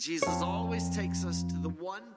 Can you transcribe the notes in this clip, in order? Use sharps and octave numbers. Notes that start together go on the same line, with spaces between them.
F2 C#5